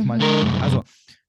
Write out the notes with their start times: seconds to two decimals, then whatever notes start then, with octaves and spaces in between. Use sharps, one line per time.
0.21 D3 A#4
0.42 C2 F#2